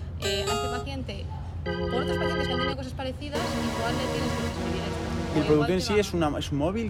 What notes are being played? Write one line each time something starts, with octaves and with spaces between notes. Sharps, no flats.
G4 D5
G#4 F5
F3 G#4 B5 G6
D#2 B2 D#3 A#3 C#5 B5
E3 F#3 A#3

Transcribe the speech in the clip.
eh, a este paciente por otros pacientes que han tenido cosas parecidas, igual le tienes que prescribir esto. ¿Y el producto en sí va- es, una, es un móvil?